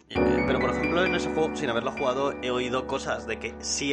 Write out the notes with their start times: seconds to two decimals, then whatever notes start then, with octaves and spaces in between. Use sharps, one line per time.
0.15 D2 C#3 F#3 B3 D4 D7
0.38 C#7
0.61 B6
0.83 D7
1.06 D7
1.97 D7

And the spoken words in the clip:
Pero por ejemplo en ese juego, sin haberlo jugado, he oído cosas de que sí